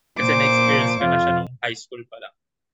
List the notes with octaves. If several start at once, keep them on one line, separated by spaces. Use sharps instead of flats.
A#2 C5 D6
F3
F2 F4